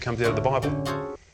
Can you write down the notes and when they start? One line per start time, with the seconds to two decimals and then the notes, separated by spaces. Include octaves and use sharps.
0.24 A2 D3 F4 F#4 E5
0.62 F#2 D3 C#4 G4
0.85 F4 F#4 G#4 A4 C5 C#5